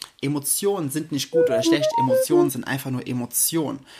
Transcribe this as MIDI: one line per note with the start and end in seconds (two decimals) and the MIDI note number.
1.34 1.49 71
1.50 1.63 76
1.64 1.74 64
1.80 1.91 75
1.93 2.05 82
2.09 2.22 72
2.30 2.41 65